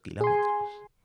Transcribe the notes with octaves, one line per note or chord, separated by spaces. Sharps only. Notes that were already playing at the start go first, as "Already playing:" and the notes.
G#4 G#5 C6